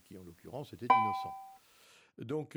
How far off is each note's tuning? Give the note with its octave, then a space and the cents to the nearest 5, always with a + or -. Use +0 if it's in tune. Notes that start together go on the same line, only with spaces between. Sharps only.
G5 -15 B5 +30